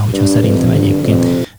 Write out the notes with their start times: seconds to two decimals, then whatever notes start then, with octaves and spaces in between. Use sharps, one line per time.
0.13 G2
0.43 F2 C3
0.67 C3
0.73 G2 D3
1.03 F2 C3
1.16 A#2
1.29 C3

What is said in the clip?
hogyha szerintem egyébként